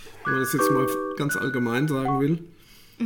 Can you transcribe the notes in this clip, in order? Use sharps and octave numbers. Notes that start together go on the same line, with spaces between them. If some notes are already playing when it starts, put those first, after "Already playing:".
D6 F#6 G#6
D#4 G4 B4 C#6 D6 G6
F#6
F#5 C#6